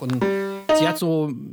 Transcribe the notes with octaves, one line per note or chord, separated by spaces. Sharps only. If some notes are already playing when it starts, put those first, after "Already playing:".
G3
D#4